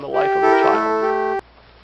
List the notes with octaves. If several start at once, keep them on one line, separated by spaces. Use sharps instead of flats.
G4
E4 A4
A#4
A4
A3
G4